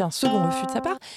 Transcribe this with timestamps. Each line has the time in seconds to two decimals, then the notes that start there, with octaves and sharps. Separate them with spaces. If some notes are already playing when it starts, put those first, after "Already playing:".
0.25 C4